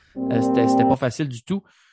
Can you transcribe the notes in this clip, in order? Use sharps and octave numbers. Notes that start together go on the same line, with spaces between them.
A#2 G3 A#3 C4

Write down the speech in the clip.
Euh, c'était pas facile du tout.